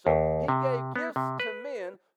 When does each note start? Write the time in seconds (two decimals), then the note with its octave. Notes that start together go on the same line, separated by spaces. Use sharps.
0.07 D#2
0.48 C3
0.96 B3
1.16 C3
1.40 B4